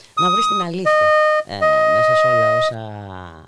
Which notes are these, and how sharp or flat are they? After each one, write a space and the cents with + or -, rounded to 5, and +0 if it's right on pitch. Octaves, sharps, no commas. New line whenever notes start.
D#6 +15
D#5 -25
D#5 +10